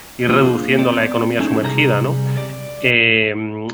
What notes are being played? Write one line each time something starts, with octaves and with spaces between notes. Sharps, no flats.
A#3 D4 F4 G#4 C5
B3 C4 D5
C#4 D#4 E4 G#4 A4
C3 G3 G#4 A#5
D5